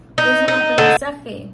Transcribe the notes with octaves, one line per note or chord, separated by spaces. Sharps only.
D#4
D#4
D3